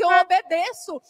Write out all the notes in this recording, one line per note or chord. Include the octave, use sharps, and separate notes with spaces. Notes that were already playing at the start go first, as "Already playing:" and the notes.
F#4